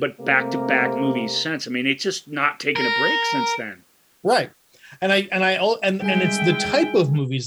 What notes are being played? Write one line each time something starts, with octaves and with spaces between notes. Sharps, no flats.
C3 A3 A#3 C4 G4
A#4
G3 G#3 G#4 E5 G5 G#5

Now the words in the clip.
but back-to-back movies since. I mean it's just not taken a break since then. Right. And i and i and and it's the type of movies